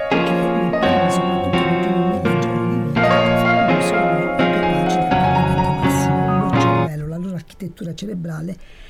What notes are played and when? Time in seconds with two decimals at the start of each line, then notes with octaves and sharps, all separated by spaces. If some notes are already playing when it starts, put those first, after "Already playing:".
Already playing: C#5 D#5 F5 G#5
0.12 F3 A#3 C#4 G#4
0.73 D#5
0.83 F#2 F3 C4 F#4 C#5
1.53 F#2 F3 C4 F#4
2.25 A#2 F3 A#3
2.96 A#2 F3 A#3 F5
3.03 D#5
3.10 C#5
3.18 D#5
3.45 F5
3.56 D#5
3.68 F3 C4 D#4 G#4 C#5
3.93 F5
4.04 D#5
4.39 F3 C4 D#4 G#4 F5
4.63 G#5
4.86 F#5
5.11 F2 C#3 F#3 C#4 F#5
5.24 G#5
5.35 A#5
5.58 A#5
5.82 F2 C#3 F#3 C#4
6.28 D#6
6.40 C#6
6.53 A#2 F#3 C#4 F4 G#4 C6